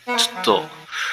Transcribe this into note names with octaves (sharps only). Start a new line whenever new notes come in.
B3
A#3
F#3
E3
D#3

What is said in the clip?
ちょっと